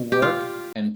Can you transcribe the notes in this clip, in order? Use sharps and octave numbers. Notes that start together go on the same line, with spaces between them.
G4
F4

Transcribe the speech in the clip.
work and